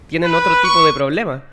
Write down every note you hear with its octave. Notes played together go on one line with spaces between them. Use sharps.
B4
C#6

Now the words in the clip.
tienen otro tipo de problemas.